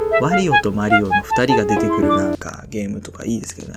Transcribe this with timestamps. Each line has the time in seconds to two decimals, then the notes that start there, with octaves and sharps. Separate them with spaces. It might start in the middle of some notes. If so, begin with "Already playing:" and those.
Already playing: G#4 A4 B4
0.11 E5
0.31 F5
0.51 G#5
0.90 F5
1.10 G#5
1.30 A5
1.49 G#4 A5
1.69 G#5
1.77 E4
1.90 C6
2.02 D4
2.09 D6